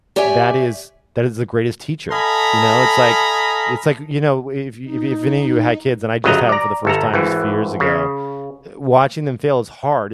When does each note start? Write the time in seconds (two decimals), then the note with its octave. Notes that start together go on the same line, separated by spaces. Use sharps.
0.16 G4 C#5 D5 E5 G#5
2.11 A4 D#5 F5 G#5 A#5 B5
4.84 D#4
6.24 G1 C#3 F#3 D#5 A#5
6.49 D5 A#5
6.85 G1 A4 A#5
7.14 G#1 E3
7.80 C#3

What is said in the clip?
that is that is the greatest teacher. You know, it's like it's like you know if, if if any of you had kids and I just had them for the first time just a few years ago, uh, watching them fail is hard.